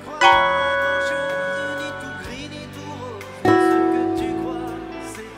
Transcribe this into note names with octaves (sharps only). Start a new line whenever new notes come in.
F4 C#5 G5 A#5 B5 C#6 F#6
E4 F#4